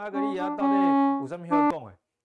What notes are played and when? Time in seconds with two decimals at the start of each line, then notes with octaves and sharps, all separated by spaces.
0.14 C#4
0.38 D4
0.60 C#4
1.52 D4